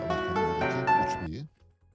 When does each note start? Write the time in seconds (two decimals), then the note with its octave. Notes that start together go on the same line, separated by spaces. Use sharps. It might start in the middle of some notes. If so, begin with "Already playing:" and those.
Already playing: A2 G3 E4
0.10 F#4
0.36 A4
0.61 C3 F#3 G5
0.87 A5